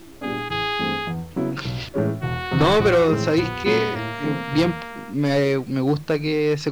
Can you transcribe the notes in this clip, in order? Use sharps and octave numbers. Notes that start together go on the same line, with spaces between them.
A#2 G3 B3 D4 G#4
A1 G#4
G2 E3 A3 C4
E2
C#3 F#3 B3 E4
B1
A2 E3 G#3 C#4
E1 F#4
E2 C3
A#1 F#4
A2 E3 G#3 C4
A#1 B3
A#2 F#3 A#3 B3 C#4
A2 A#3
E3 A3 C4
E1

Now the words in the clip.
Ah. No, pero ¿sabéis qué? Eh, bien, me, me gusta que se